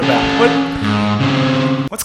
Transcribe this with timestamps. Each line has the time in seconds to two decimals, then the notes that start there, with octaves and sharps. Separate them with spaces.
0.02 C#4 A4
0.82 G#2
1.20 C#3 C4